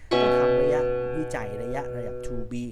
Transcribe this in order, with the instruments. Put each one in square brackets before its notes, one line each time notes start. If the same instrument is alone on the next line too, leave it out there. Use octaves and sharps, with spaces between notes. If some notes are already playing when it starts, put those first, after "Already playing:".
[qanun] B2 C#4 E5 C#6